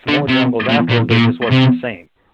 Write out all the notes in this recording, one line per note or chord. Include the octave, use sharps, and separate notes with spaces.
D3
C3
A#2
A#2
A#2
C3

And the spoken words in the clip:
some more jungles afterwards, but it just wasn't the same.